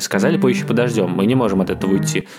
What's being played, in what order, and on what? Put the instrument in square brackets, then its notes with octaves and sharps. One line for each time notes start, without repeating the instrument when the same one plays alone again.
[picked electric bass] G3
D3
B2
A#2
E2
D#1
G#3
D#3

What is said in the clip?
сказали, поищи подождем, мы не можем от этого уйти.